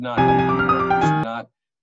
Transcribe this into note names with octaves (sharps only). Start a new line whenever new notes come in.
C2 C3 F3 G#5
G#5
G#5
D6
F6
D#6
D6
G5
D#3 G#5